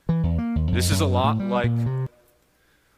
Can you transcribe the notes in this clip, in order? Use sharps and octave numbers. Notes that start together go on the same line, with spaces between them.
E3
E2
A#3
D#2
F2
F#2
A2
G3
A#2
C3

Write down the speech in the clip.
This is a lot like